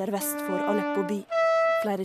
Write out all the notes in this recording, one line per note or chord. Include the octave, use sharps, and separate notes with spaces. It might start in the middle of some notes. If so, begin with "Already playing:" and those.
D4
E5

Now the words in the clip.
vest for Aleppo by. Flere